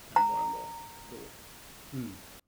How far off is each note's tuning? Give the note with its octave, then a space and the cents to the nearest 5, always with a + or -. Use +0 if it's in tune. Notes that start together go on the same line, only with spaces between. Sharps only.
A#5 -15